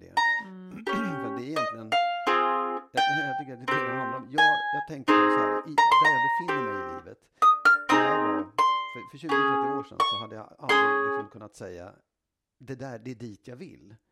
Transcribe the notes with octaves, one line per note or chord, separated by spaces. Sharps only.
A#5
C#4 G4
D#5
F5
C4 F4 G#4
G5
C4 G4
G#5
C4 D#4 G#4
A#5
C6
A#5
C4 G4
D#6
F6
C4 D#4 G#4 D#6
C6
C#4 G#4
C#6
C#4 G#4 C6